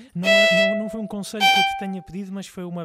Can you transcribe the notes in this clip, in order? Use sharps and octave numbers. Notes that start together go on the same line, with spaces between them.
E5
G5